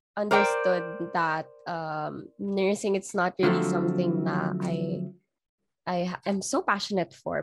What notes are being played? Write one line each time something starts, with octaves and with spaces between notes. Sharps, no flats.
A#4 C5 D5 G5
D3 F3 F#3 A3 C4